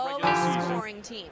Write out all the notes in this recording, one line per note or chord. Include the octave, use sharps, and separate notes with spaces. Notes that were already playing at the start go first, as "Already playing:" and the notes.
D3 E3 F3 G4 G#5